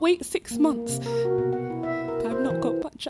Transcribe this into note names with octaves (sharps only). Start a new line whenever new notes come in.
A#3
A#3
C3
A#4
F#4
B2
F#5
E4
E5
A#4
C5
E3